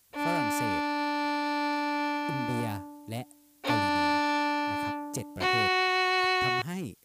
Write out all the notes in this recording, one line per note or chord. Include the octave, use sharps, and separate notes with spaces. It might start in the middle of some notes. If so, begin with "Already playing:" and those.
D4
D4
F#4